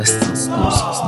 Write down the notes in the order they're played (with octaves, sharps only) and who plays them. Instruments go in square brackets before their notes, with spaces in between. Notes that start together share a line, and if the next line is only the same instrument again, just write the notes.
[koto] A2 [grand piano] F4
[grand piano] C3
C4
G3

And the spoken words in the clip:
estos cursos,